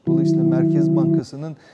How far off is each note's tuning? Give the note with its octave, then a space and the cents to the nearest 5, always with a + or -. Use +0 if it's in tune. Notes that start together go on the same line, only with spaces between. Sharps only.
D#3 +0 F#3 +0 E4 +0